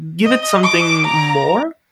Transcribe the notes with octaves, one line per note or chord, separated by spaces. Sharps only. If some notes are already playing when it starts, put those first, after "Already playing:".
D#5
D6
A#5